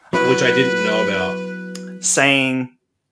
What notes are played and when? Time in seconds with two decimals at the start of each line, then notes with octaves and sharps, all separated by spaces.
0.13 F#3 B3 E4 B4